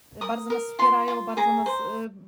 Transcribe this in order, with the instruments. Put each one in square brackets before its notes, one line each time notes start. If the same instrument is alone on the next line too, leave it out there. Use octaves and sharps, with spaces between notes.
[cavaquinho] A#4 D#6
A#4
F4 C6
F4
G#4 A#5
C5